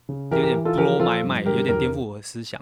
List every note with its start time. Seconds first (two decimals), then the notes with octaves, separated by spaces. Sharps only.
0.09 C#3
0.31 E3 G4 A#4
0.43 G4 A#4
0.55 E3
0.65 F4 A4
0.77 F3 G4 A#4
1.00 F3 F4 A4
1.23 G2
1.45 D3 G4 A#4
1.68 E2 G4 A#4